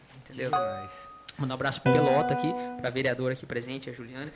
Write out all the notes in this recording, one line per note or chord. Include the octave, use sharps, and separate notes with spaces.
C#5 F#5 D#6
C3 B3 B4